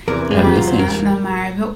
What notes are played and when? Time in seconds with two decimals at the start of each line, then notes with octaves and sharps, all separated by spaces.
0.08 E2 C3 E3 A#4
0.31 G#4
0.44 G4
0.55 F4
0.68 C5
0.79 A#4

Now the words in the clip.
É, Na- adolescente. Na Marvel.